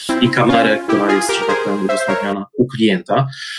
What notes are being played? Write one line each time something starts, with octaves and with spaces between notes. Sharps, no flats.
C4 E4
C#4 F4
E4 G4
F4 G#4
G4 A#4
A#4
G#4 C5
C5 E5
C5
A#4 C#5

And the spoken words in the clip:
i kamerę, która jest, że tak powiem, udostępniana u klienta.